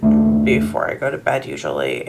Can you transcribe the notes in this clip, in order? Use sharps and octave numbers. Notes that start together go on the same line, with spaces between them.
F#1 D#2 A3 D4